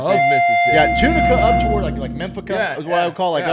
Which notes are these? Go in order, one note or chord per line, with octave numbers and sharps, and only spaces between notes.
F5
F#1 B1 F3